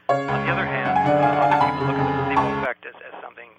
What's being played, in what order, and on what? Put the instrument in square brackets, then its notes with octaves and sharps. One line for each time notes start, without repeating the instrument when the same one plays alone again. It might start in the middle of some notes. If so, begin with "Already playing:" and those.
[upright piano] C#3 C#5 F5
C#2
C#2
C#2
F#2 F#5
G#5
D3 D5 F#5
D3 F5 G#5
D5 F#5
D3 F5 G#5
F#5 A5
F2 G#5 B5
C#3
F2
C#3
C#2 A5 C#6